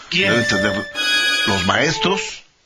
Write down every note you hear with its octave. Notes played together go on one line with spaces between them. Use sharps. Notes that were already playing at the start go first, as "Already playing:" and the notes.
D5 A6
D#6 F#6 G#6 D7
A4